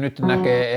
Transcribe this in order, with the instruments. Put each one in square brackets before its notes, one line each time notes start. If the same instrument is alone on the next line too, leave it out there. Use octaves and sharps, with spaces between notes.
[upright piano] F#3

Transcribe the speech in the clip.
nyt näkee